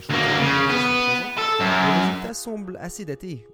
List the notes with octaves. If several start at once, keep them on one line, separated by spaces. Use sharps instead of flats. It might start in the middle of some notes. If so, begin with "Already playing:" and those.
D2 A#3
C#3
B3
A4
F#2